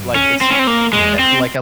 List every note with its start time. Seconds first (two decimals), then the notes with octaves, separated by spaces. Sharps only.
0.15 C#4
0.41 C4
0.51 C#4
0.59 C4
0.67 A#3
0.93 G#3
1.19 C4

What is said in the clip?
Mhm. Like it's Yeah. uh, like a